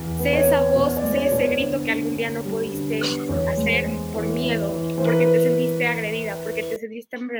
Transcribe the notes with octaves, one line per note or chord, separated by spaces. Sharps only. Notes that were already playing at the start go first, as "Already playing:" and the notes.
Already playing: E2
B3
C#5
B3
B2 C5
D5
G#3
C5
C#5
B2
C5
D3 C5
D3
D3
G3
D3
B3
E2 C#5
G#3
C5
G#3
E3
E3
E3
E3 C5
B4
A#4
B4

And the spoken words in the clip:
Sé esa voz, sé ese grito que algún día no pudiste hacer por miedo, porque te sentiste agredida, porque te sentiste